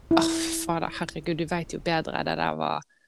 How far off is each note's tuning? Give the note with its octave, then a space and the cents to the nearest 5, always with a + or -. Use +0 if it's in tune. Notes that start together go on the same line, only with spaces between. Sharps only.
E4 -10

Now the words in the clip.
Fader, herregud, du veit jo bedre. Det der var